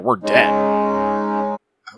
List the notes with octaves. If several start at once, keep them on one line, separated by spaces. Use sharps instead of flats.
G#3 C#4 D#4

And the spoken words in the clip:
we're dead. I